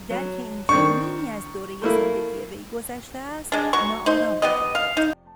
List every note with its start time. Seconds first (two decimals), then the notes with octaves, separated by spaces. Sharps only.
0.11 F#3
0.69 D#3 C4 D4 C#6
1.82 A3 A#3 E4
3.52 G#3 D4
3.73 F#3 C#6
4.06 D#4 C5
4.42 B3 G4 D#5
4.75 F5
4.97 D#4